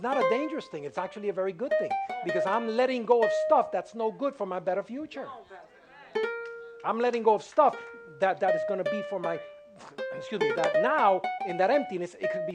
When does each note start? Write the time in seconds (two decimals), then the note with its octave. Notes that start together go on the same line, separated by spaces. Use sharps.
0.12 D5
0.21 C5
0.97 D5
1.71 D#5
1.90 G5
2.09 F#5
2.29 D#5
2.47 D5
3.22 D#5
6.15 A4
6.23 A#4
7.73 A#4
8.48 D#5
8.86 D5
9.24 D5
9.98 C5
10.41 A4
10.50 A#4
10.57 C5
10.65 D5
10.74 D#5
10.98 F#5
11.24 F#5
11.40 G5
11.49 F#5
11.74 F#5
12.23 D#5